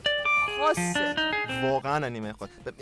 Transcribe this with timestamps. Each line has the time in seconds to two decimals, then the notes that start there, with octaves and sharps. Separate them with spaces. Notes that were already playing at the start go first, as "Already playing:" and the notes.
0.06 D5
0.25 D6
0.48 G#4
0.77 F3
0.95 D4
1.17 D#4
1.33 G#4
1.49 C4